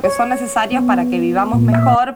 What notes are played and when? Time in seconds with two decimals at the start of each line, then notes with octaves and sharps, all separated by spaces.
0.04 C#5
0.72 B3
1.53 A#2
1.73 E5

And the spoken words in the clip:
que son necesarios para que vivamos mejor,